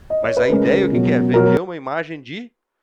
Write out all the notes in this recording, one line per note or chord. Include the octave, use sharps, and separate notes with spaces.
D#5
C#5
B4
C#3 G#3 A#4
B2 F#3
B2 F#3 A#4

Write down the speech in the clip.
Mas a ideia o que, que é? Vender uma imagem de.